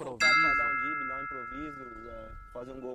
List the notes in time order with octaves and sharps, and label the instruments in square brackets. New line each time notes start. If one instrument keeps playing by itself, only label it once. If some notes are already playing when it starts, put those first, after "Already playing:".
[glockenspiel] E6 F6 G#6 C7 E7